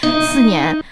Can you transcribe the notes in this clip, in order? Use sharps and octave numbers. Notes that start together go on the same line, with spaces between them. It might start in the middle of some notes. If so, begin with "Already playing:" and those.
D#4